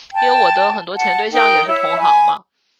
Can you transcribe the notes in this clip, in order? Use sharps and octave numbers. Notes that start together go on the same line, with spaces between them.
G5 A5
F#5 A5
D#4 A#4 G5
E4 C#5 E5
G#5 B5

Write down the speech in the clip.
因为我的很多前对象也是同行嘛，